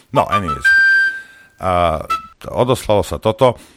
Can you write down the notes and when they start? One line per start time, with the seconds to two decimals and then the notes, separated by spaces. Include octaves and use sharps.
0.15 A5
0.32 D6
0.48 E6
0.65 G6
2.10 E6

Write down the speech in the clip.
No, anyways. A, odoslalo sa toto.